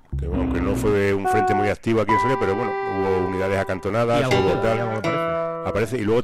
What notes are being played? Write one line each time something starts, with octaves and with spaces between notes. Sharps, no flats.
C#2
A#1 F3 C4
B2
F#4
G4 B5
G3
E3